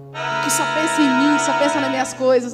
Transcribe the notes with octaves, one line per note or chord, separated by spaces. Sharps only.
B3 E4 A#4